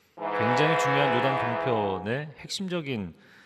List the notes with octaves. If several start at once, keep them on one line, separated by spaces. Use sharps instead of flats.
G#2 E3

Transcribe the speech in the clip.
굉장히 중요한 요단 동편의 핵심적인